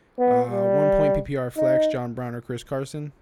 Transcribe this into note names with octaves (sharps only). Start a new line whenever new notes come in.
B3
G3
D#4